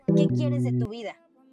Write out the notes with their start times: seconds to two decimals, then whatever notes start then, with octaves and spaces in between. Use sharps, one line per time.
0.08 E3 G3
0.29 B2